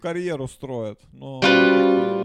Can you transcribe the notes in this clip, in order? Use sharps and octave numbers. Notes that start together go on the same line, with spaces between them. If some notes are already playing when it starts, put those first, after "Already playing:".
G3 C#4 F4 F#4 B4 C5